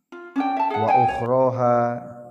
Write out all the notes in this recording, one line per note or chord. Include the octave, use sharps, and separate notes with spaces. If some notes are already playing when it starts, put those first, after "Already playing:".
F4
C#4 D4 G5
E5 A5
G#4 F#5
G5 G#5
C#5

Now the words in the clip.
Wa ukhroha